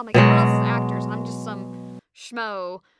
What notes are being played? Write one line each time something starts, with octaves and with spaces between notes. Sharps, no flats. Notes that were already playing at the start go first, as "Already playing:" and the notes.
B2 F#3 G#3